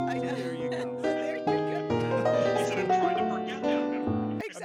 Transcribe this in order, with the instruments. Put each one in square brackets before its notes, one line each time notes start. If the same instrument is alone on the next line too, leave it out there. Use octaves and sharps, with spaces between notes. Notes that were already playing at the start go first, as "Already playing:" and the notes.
Already playing: [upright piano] C3 [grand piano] F4
[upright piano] B3
B3
[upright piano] D#4 [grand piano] G4
[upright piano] D#3 [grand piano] G#4
[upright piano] A#2 [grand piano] A#4
[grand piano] C5
D#5
[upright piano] B3 [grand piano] D5
[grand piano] G4
G#4
[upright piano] F#3 [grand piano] G4
[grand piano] F#4
F4
[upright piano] A3 [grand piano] F#4
[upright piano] B3 [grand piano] D4
[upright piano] A2